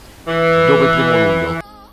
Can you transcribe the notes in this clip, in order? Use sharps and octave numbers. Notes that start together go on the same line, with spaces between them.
E3